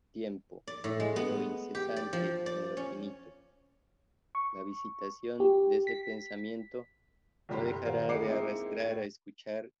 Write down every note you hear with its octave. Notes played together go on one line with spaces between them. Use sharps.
D5
A2
G#3
B3
G4
D5
F3
D5
C#4
C#6
G4
B6
G1 C2 G3 G4 B5 C6
D#1 A#4 C5 F5 F#5
D2 G#3 D6 C7 C#7
G#3 A#3 C4 D#4 E4
A2 D5 G#6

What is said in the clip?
tiempo, de lo incesante en lo finito. La visitación de ese pensamiento no dejará de arrastrar a escuchar